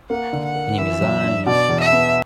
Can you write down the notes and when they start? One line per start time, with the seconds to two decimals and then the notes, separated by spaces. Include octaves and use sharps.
0.10 A#3 F#5
0.33 D3
0.45 F#5
0.56 A#4
0.78 E3 E5
1.01 F#2
1.23 D4
1.46 B2 D5
1.69 E2
1.81 E5
1.92 B3